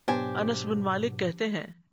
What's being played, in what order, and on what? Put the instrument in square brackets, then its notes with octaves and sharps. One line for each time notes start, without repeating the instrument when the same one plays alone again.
[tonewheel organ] G#2 B2 F#3 [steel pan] B3 [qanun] D4 G4 [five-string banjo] C5 G#5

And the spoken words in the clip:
انس بن مالک کہتے ہیں